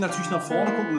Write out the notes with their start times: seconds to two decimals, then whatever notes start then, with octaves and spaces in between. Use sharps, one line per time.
0.09 D3 F4 G4
0.50 A#3 B3
0.66 E4 C5